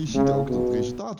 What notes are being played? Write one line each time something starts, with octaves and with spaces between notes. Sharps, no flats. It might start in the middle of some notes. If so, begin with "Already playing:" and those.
C#3
B2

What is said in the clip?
je ziet ook dat het resultaat